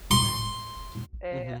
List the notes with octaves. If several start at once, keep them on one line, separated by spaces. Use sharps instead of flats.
C6